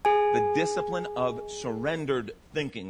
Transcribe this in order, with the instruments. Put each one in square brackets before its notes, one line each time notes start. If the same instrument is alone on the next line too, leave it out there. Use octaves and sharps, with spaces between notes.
[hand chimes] G#4 G#5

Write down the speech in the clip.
The discipline of surrendered thinking.